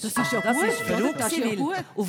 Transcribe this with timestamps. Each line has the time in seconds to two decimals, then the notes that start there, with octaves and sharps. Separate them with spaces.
0.16 E5 B5 C#6 G#6
0.68 A#4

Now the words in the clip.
das ist ja das gut. Ist verrückt, das ist ja gut. Auf